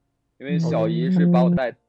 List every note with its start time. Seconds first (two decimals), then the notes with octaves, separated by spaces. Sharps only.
0.49 F3
0.55 E3
1.07 F#3
1.16 F3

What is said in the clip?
因为小姨是把我带